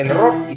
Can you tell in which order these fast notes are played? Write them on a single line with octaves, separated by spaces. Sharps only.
E3 E4 G4